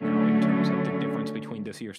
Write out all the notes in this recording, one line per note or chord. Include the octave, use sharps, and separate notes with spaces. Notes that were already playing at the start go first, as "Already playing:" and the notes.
Already playing: D3 F#3 A3 C#4